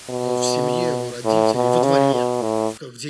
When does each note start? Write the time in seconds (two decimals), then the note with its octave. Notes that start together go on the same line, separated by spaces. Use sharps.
0.10 B2
1.25 A2
1.55 B2
1.84 C#3
2.13 B2
2.42 A2